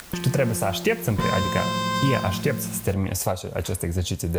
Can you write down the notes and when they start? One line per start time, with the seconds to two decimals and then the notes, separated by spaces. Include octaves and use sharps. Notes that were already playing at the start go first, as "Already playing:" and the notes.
0.13 F3
1.18 A2 F3 F#3 C5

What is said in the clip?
Și tu trebuie să aștepți, adică fie aștepți să, termini, să faci acest exercițiu de